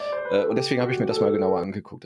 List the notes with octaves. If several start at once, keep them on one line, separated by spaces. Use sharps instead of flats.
D5
C5
B4
A4
G4
F#4
A4